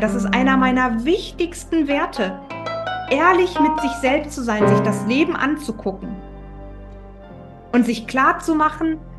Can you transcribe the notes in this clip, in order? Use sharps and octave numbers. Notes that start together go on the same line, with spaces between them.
G3
G3
C#4
E4
E5
F#5
E4
F#3
D#4
F5
D4
C3 G3 G#3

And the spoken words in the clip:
Das ist einer meiner wichtigsten Werte. Ehrlich mit sich selbst zu sein, sich das Leben anzugucken und sich klar zu machen,